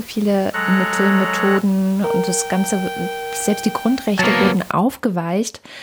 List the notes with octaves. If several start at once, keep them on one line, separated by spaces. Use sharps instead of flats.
F#3 G#3 A4 C#5 A#5 F#6
A#4 G5
F#3 A#3 B3 A5